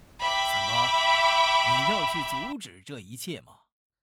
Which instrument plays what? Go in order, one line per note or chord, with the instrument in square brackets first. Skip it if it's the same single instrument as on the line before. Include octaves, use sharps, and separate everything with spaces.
[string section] E5 G5 B5 D6